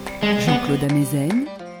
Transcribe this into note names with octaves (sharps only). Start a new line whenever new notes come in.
G#3
B3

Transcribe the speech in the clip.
Jean-Claude Amezen,